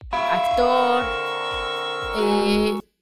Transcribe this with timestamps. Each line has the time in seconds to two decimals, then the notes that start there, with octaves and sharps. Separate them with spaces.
0.13 E5 F5 B5 C#6 E6
0.56 D3 C4 A#4
2.19 G#3 F#4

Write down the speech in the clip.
actor. Eh,